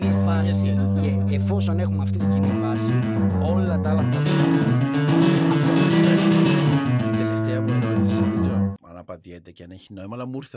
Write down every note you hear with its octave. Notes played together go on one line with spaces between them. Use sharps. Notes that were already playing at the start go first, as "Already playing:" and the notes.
G2
G2
B2
A2
A2
B2
A2
G2
F#2
G2
F#2
G2
B2
D3
D3 F#3
C#3 E3
D3
A2
B2
C#3
D3
C#3 E3
D3 F#3
C#3 E3
D3
C#3 E3
D3 F#3
E3 G3
E3 G3
E3 G3
E3 G3
D3 F#3
D3
B2
C#3
B2
A2
A2
B2
A2
G2
A2
G2
A2
F#2
G2